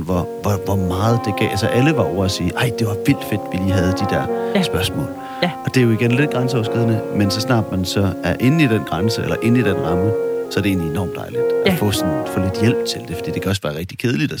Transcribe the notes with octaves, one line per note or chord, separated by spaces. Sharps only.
C#3 F#3 A#3
A#3
C#3 F3
C4
C3 F3
C4
C3 F3 A#3
G#3
A#2 F#3 A#3
C#3 F3 C4
A#2 F3 C#4
C4
A#2 F#3 A#3
A#3
C3 F#3 C#4
C4
A#2 F3
G#3
C3 F#3 A#3
C#3 F3 A#3
A#3
A#2 F3 C4
C#4
C#3 F3 C#4
C#3 F3 F4
A#2 F3 A#4
G#4
C#3 F3
A#4
C3 F3
G#4
C#3 F#3 G#4
C3 F3 A#4
F#4
A#2 F#3 D#4
C#4
A#2 F3 A#3
C3 F#3 A#3